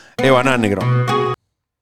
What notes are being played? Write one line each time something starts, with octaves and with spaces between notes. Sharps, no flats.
B3
B2
F#4 G#4